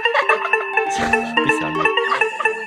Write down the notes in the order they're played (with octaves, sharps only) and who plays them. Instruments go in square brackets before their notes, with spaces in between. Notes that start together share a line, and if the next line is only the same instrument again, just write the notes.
[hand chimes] G4 C6
C6
G4
G5
G5
A#3 F5
D#4 C6
G4 C#6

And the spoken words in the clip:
pisando.